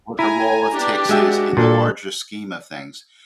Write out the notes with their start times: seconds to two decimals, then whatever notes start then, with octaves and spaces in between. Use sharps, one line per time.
0.19 E4 G#5 A#5
0.73 B3 D4 G4
1.09 G#3 F#4 E5 G5
1.57 A#2 D4 A4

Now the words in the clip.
what the role of ticks is in the larger scheme of things.